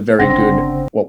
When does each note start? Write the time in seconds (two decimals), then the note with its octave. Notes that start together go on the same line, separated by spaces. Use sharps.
0.19 G1 C#3 C4 D4 F#5 A#6